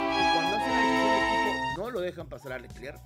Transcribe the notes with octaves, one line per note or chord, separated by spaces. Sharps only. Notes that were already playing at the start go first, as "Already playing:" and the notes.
Already playing: C#4 E4 G4
G#5
C4 E4 A4 A#5